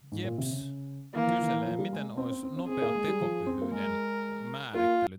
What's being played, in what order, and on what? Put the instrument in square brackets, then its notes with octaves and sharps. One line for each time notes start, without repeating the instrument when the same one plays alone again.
[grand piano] G#2
A#2
C3
C#3
[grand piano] E3 [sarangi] A#3
[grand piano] F3
E3
E3
F3
G3
G#3
C4
C4
C4
C4
[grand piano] C4 [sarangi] G#4
[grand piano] A#3
G#3
G3
F3
C4
A#3
[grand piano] G#3 [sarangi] A#4
[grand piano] A#3 [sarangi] F4